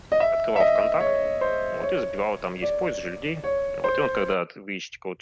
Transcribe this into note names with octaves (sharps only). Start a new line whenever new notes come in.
D#5
E5
E5
D#5
C#5
C5
C#5
D5
C#5
C5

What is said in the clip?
Открывал ВКонтакт, вот, и забивал, там есть поиск же людей, вот, и он, когда вы ищете кого-то